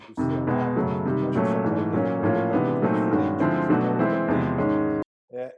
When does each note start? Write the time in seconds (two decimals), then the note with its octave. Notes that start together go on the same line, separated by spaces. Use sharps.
0.17 F2 C3 D#3
0.47 B2 G#3 B3
0.76 F#2 C#3 F#3 A3
1.05 C3 D#3 G3
1.35 A#2 F#3 A3 C#4
1.64 G#2 E3 A3
1.93 A#2 F#3 A#3 C#4
2.23 A2 F3 A#3 C#4 F4
2.52 C3 E3 G#3 B3 D4
2.82 A#2 F#3 A3 C4 D#4
3.11 G2 D#3 G#3 C#4 F#4
3.40 D3 F3 G#3 C4 E4
3.69 B2 F#3 A3 D4 F#4
3.99 E3 G#3 C4 E4
4.28 E2 C3 F3 G#3 C4
4.58 G#2 D#3 G#3 C#4